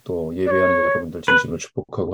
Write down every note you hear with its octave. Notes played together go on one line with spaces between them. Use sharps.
D5
C#5
B4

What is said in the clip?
또 예배하는 여러분들 진심으로 축복하고